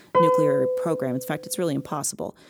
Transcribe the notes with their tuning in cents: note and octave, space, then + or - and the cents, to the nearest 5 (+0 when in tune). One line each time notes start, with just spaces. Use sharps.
B4 +45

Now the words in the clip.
nuclear program. In fact, it's really impossible.